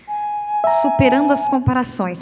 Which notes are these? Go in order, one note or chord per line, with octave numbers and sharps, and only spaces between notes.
G#5
E5 A#5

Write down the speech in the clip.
Superando as comparações.